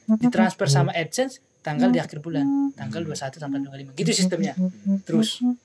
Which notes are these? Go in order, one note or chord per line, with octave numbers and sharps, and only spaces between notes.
A3
B3
A3
C#3
B3
C#4
C#4
E3
F#3
G3
F#3
G3
A3
B3